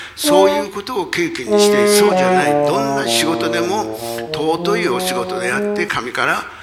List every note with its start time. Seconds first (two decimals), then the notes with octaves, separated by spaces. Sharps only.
0.25 D4
1.48 G#3
2.09 F#3
2.41 D3
2.72 C#3
3.03 A#2
3.65 A2
3.96 A#2
4.27 D#3
4.57 F3
4.89 F#3
5.51 G#3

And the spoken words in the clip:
そういうことを経験にしてそうじゃないどんな仕事でも尊いお仕事であって神から